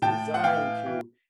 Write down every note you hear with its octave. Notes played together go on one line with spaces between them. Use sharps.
A2 G5 A5
F#5
E3 F5 G5
E3